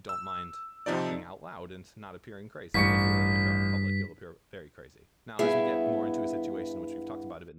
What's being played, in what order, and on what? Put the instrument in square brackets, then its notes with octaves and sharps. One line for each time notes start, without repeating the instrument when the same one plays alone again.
[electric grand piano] E6
C3 F3 D#4 D5
[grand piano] A1 C#6 C#7 [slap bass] G2 [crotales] B6
[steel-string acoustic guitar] G2 B3 E4 G#4 E5